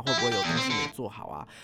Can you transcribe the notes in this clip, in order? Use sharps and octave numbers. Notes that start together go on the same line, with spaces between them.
E4
G4
G4
E2
C4
D3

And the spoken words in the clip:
会不会有东西没做好啊？